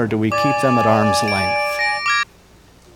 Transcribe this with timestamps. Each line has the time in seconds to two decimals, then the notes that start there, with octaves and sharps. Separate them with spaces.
0.32 D5 G#5 D6
1.28 D7
1.79 A#6 D7
2.06 D6 F6 G#6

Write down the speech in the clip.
or do we keep them at arm's length?